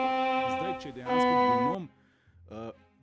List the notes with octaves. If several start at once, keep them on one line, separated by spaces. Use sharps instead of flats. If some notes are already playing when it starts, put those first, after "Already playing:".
Already playing: C4
B3